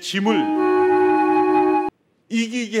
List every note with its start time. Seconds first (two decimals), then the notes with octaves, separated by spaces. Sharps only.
0.24 D#4 G#5
0.55 F#4
0.86 D#4
1.16 F#4
1.47 D#4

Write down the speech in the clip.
짐을 이기게